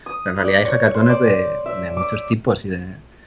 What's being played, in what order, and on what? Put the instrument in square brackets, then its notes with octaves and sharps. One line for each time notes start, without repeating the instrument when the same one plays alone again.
[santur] D#6
D5
C#5
C5
D5
E5
D6